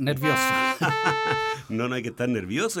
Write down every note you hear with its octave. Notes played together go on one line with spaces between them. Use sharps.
C4
A4